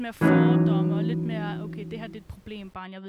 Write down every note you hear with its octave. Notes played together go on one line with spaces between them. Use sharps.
E3 F#3 C#4 D#4